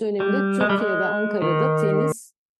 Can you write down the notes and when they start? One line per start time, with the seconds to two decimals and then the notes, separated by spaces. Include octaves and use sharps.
0.20 G3
0.61 G#3
0.69 G3
0.78 G#3
1.42 D#3